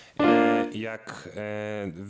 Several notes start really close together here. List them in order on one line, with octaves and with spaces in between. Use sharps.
D4 F4 A#3